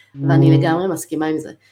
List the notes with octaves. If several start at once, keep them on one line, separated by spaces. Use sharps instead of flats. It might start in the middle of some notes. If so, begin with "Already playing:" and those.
C#3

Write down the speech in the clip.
ואני לגמרי מסכימה עם זה.